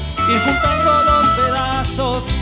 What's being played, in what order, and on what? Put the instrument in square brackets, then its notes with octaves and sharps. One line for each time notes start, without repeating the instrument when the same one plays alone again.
[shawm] E5
F5
F5
E5
D#5
E5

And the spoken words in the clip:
ir juntando los pedazos